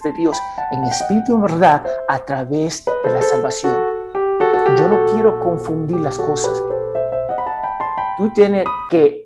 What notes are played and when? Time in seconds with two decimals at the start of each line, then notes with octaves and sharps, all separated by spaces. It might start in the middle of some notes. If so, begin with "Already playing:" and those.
Already playing: A5 C6
0.32 G5 B5
0.58 F#5 A5
0.83 F#5
0.91 G5
1.00 D#5 F#5
1.85 C5 E5
2.87 B4 D#5
3.04 A4 C5
3.21 A4 C5
3.64 F#4 A4
4.15 G4
4.40 F#4 A4
4.53 F#4 A4
4.66 G4
4.78 F#4 A4
4.91 F#4 A4
5.93 G4
6.18 F#4 A4
6.44 G4 B4
6.70 A4 C5
6.95 C5 E5
7.12 C5 E5
7.29 D#5 F#5
7.38 B5
7.46 F#5 A5
7.63 G5 B5
7.80 A5 C6
7.98 G5 B5
8.66 B5 D#6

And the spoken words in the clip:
de Dios en espíritu y verdad a través de la salvación. Yo no quiero confundir las cosas. Tú tienes que